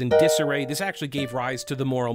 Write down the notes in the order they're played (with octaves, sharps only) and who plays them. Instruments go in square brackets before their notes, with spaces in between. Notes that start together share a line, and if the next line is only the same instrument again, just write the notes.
[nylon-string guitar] A#4 D#5 F#5 G5
D5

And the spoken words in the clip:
in disarray. This actually gave rise to the Moral